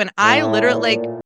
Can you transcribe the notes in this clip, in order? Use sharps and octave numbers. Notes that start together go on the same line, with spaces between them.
A2
A#2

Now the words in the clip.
And I literally like,